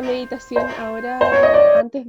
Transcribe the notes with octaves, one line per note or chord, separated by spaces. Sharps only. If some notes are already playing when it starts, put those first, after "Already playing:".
Already playing: C5
C5
C5
C#5
D#5
D5